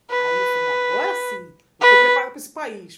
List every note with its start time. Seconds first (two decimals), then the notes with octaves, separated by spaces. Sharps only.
0.10 B4
1.81 B4